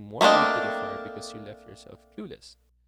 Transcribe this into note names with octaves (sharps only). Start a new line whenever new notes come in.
A3 A#3 C4 D4 D#5